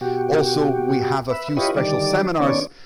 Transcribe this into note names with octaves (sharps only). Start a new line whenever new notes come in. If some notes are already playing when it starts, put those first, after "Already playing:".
B2 F#4 G4
B4 E5
E4 F4 G4 B4 C#5 D#5
D3 D#3 G3 D5
D#3 B3 C#4 D4 C#5 D5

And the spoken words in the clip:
Also, we have a few special seminars